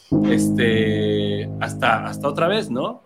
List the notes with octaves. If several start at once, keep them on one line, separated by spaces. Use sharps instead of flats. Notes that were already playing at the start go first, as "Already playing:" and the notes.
G#1 G#2 D#3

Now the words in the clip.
este, hasta, hasta otra vez, ¿no?